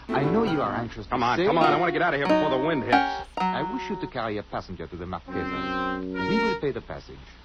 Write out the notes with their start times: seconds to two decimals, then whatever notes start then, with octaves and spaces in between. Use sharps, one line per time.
0.09 A3 C4 E4 F#4 G4
0.23 A2 D3 G3 A3 C#4 E4
0.46 F1 C#3 B4 G5 F6 F#7
0.66 B2 D#4
1.61 F4 F#4
2.25 F#3 D#4
2.92 C#4 G4 A#4 F#5
3.37 F#3 A#5
5.29 F#2 C4
6.15 A#4